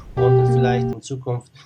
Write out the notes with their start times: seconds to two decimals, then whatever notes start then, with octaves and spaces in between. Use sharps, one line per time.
0.17 B2 G4
0.39 G4
0.49 A#3